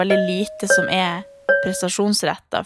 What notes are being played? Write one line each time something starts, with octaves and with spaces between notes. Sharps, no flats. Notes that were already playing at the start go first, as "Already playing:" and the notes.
D#5
C#5
C#5